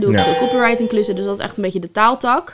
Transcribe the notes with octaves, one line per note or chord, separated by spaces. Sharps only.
A#4 B4 G5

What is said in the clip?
Doe ik veel copywriting klussen, dus dat is echt een beetje de taaltak.